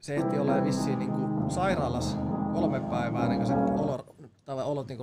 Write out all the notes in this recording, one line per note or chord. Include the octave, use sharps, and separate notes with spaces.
C3 E3 G3 C4 E4
C3 E3 G3 C4 E4
C3 D#3 G#3
C3 D#3 G#3
E1 D2 C3 F3
E1 D2 C3 F3
F1 F2 C3 D#3 G#3
F1 F2 C3 D#3 G#3
G#1 G#2 F3
G#1 G#2 F3
B1 B2 G3 A#3 C#4
B1 B2 G3 A#3 C#4